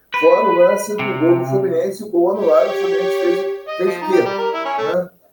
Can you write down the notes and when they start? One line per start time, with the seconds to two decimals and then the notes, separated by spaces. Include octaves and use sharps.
0.14 B4
0.99 C3
2.31 G4 C#5
3.68 D#5
3.87 F3
4.01 D#4
4.13 G4
4.25 G3
4.38 A#4
4.54 E4
4.65 C#4
4.78 A3